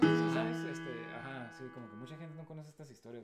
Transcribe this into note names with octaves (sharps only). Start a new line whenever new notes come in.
E3 G#4